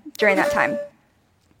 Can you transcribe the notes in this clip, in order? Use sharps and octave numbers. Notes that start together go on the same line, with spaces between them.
D5
A4
D#4
D5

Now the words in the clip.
during that time.